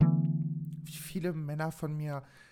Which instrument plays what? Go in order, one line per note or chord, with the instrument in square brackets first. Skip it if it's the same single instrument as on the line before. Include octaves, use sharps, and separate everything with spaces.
[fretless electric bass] D3 E3 A3 B3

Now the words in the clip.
wie viele Männer von mir